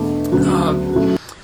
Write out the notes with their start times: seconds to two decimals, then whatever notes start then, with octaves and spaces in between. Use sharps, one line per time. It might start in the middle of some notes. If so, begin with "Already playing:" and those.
Already playing: E2 B2 A3 D4
0.32 D2 C#3 F#3 F#4
0.93 C#3 F#3 A3 E4 F#4